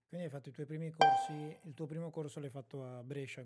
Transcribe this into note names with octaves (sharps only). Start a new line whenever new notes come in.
G5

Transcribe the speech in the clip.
Quindi hai fatto i tuoi primi corsi, il tuo primo corso l'hai fatto a Brescia,